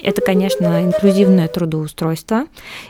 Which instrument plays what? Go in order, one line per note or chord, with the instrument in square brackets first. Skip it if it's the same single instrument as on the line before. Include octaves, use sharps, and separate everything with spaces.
[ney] G#4
B4
G#4
C5
D#5
D5
D#5
D5
B4